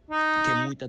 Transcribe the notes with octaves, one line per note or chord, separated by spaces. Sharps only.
D#4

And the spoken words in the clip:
que muitas